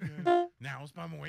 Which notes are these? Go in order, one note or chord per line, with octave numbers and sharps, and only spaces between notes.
F4